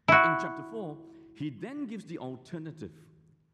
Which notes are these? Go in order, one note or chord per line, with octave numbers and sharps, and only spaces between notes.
E4 F#4